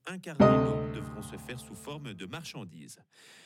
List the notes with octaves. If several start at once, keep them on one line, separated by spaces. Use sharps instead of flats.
D2 C3 A3 D#5 D#6